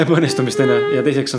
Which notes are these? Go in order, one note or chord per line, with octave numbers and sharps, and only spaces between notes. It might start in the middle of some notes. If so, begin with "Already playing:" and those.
G4
G#4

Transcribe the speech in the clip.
ebaõnnestumist on ju, ja teiseks